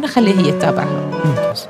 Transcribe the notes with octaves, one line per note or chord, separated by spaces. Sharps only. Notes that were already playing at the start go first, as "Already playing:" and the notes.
F#3 B4
C#5
D5
D3 C#5
E3 B4
D5